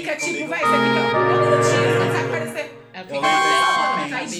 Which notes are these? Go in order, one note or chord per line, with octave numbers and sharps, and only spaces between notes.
D7
C3 A3 G#4 A#4 D#6
A#2 C#3 A#3 F#4 D5 D#5
G5 C6 C#6